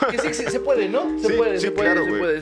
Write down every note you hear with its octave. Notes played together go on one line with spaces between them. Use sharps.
A#4
G4
D#4
D#4
A#4
G4
D#4 A#6